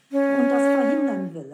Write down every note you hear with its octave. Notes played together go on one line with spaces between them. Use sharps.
C#4